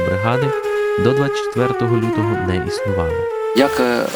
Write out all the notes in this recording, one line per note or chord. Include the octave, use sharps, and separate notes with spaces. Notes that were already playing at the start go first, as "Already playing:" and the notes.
Already playing: C5
B4
A4
G#4
G#4
G#4
G4
F#4
F4
F4
D#4
F4
F#4
F4
F#4
G#4
C5
B4
A#4
A4